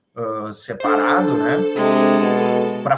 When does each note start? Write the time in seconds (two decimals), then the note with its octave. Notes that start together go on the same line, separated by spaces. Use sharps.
0.80 D4 A4 C5
1.76 C3 G#3
2.21 B2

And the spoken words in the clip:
uh, separado, né? Para